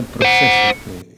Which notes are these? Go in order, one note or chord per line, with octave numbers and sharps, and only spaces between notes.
C5 F#5